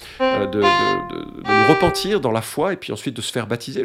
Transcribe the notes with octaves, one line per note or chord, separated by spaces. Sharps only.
C4
F4
G4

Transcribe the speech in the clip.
de, de, nous repentir dans la foi et puis ensuite de se faire baptiser.